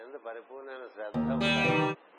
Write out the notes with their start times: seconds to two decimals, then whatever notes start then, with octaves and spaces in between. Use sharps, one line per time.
1.14 D#2
1.41 G3
1.64 D#3 E3